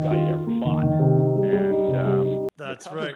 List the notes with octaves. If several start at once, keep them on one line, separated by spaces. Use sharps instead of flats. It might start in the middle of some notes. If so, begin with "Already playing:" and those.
Already playing: D#3
F4
F4
A#3
D#3
D#3
C3
D#4
G3
G3
D#4
C3
G3
D#4